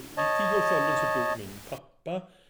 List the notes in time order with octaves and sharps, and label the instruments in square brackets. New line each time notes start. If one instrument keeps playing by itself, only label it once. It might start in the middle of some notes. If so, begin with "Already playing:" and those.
[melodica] C#5 D#5 A5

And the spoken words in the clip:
i tio års åldern så dog min pappa.